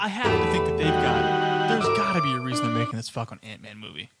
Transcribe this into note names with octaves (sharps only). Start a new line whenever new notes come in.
E2 A3 G4 B4
D#3 G3 F#4
A#4 E5 D6
D4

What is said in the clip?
I have to think that they've got. There's got to be a reason they're making this fucking Ant Man movie.